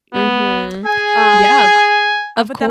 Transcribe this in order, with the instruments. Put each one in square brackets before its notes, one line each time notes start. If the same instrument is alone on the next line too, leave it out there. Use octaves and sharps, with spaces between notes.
[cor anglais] B3
[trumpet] G#4 [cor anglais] G#5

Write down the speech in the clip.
Mm-hmm. Um, yeah, of but course.